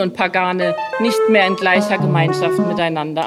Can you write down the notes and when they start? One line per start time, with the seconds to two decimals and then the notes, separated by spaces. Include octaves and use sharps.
0.61 D#5
0.78 A5
0.93 C5
1.07 A4
1.42 C#6
1.61 C#5
1.75 G#3
1.99 D3
2.28 F#4
2.58 G#3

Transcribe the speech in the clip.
und Pagane nicht mehr in gleicher Gemeinschaft miteinander